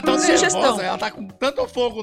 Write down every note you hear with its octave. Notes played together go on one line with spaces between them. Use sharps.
D#4 F#4